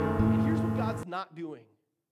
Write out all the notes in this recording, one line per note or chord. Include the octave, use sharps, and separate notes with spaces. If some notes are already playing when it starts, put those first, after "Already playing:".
Already playing: F#1 F#2 D#3 A3
A2